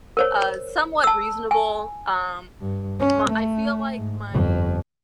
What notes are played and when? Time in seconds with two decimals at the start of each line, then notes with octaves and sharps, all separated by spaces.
0.17 A#4 C5 C#5
1.04 A5 E6
1.51 G#5
2.61 G2
3.00 C#4
3.30 A3
3.96 G#2
4.31 G1 F2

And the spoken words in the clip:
uh somewhat reasonable. Um my I feel like my